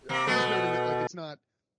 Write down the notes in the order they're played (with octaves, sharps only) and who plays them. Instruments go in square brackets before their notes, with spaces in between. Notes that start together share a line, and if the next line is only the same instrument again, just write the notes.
[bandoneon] C3 [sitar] A#3 C4
[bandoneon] B2 [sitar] A3 B3